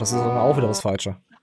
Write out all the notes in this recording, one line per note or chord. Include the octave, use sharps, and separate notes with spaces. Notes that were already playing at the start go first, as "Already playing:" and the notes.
Already playing: G2
B3
G2
G3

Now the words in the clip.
Das ist dann auch wieder das Falsche.